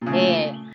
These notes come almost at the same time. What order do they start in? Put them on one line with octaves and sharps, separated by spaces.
A#2 C#3 A3